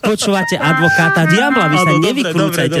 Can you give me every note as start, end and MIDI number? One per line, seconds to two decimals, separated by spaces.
0.36 0.51 82
0.61 0.79 60
0.81 1.00 79
1.02 1.16 67
1.25 1.37 63
1.37 1.49 78
1.50 1.71 60
1.74 1.98 85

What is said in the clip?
počúvate advokáta Diabla, vy sa ano, nevykrúcajte